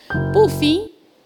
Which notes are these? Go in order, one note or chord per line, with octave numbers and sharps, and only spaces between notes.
F#1 G6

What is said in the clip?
Por fim,